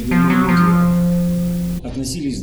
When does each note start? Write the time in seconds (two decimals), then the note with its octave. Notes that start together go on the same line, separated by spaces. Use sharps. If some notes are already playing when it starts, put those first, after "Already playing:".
0.11 F3
0.30 F#3
0.49 F3